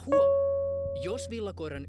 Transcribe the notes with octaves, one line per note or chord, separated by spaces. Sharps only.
C#5